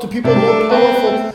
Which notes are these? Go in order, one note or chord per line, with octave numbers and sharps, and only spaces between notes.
C3 C4 D4
G3 G4
A3 A4
A3 A4
B3 C4 B4
B3 B4
A3 A4